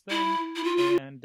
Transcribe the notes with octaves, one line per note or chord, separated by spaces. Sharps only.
E4
E4
F4
F4